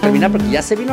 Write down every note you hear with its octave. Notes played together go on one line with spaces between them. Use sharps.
G#3